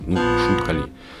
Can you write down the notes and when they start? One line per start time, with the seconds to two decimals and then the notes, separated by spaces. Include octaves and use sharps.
0.15 A#1 F3 B3